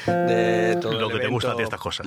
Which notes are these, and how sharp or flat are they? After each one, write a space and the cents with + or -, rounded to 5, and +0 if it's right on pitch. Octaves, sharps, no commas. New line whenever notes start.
F3 -5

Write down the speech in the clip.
de todo lo que te gusta de estas cosas.